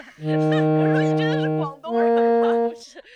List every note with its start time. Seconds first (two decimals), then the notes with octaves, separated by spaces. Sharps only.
0.20 D#3
1.88 A#3